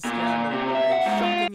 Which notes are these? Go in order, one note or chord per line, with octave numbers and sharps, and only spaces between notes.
A#2
C3
E5
F#5
G#2
F4